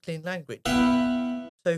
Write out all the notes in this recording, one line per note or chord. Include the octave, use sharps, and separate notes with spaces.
B3 E4 B4 E5 F5 G5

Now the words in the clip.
clean language. So,